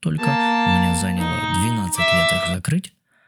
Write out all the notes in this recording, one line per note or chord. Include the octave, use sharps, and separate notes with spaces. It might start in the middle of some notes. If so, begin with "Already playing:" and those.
A#3 A5
D#4
E5 D6